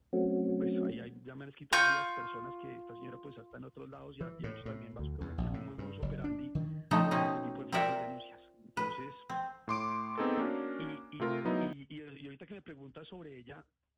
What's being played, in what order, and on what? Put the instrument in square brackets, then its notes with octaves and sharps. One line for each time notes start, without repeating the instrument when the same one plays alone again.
[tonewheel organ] F#3 A3 C4 C#4 F#4
[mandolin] F4 C#6 G6
[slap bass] E3
A2
A2
D2
E2
A#1
A2
G2
F#1
D4
D#3
[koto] C#3 F3 A3 C4 D#4 A4
B2 C4 C#4 D#4
C4 F4 A#4 D5 E5 F#5
B4
C4
[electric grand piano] A2 C6 D6 D7
B3 C4 D#4 G#4 A4
A#3 C#4 D4 F#4
C3 A3 F4 A#4
F#3 B3 D#4 E4